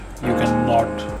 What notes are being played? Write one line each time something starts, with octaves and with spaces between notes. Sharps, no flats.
D#2 D#3 G#3 C4 F5
G#5